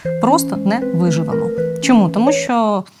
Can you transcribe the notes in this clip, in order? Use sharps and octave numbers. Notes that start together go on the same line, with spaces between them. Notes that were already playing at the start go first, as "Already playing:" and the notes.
E3 C5
C#4
G#3
C4 B4
A3 B4
A3 A#4
E3 B4
C#4
E3
C#5